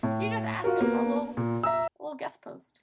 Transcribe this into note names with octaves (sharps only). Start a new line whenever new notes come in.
A2
F4 F#4 A#4
A#3 B3
A#2
E5 A#5 E6